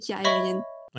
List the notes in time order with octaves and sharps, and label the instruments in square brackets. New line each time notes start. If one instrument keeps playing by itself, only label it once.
[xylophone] C#5 D#5 E5 B5 C#6